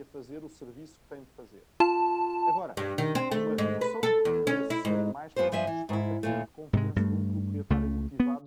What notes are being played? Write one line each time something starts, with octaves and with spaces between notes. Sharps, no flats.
F4 A5
G2
D#3
C4
A3
G#2
B4
A4
E2
C#4
E4
G#2
F#2 B3 F4 G4 C5
G2 F3 D4 D#5 E5 G#5
E3
G#2 E4
D#2 A#2 A3
G#2 C3 G#3
G2 A3
C#2 C#3 A3
B3